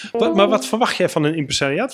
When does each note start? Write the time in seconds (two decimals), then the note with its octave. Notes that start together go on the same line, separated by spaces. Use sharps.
0.15 A#3
0.26 E4
0.36 F4
0.47 C4